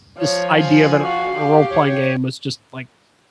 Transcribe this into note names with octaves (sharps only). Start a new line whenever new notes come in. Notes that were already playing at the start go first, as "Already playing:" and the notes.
F3 C#5
G#5
F#4 F5
G4
C#5